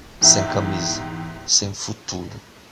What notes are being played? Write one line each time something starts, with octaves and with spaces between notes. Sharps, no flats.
E2 G#2 G4 E5 A#5